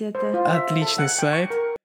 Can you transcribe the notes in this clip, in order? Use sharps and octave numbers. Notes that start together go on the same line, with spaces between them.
C5
F4
E5
A4
F#5
G5
C#6
A#4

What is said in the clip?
это. Отличный сайт.